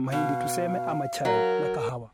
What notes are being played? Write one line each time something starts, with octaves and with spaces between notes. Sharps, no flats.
B2 F5
F#3 A#4